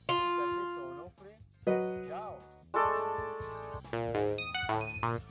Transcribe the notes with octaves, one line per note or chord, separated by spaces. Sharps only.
F4
F#3 B4 D#5
G#3 A3 A4 D5
A#2
G#2
D#6
F#5
A2
D#7
A#2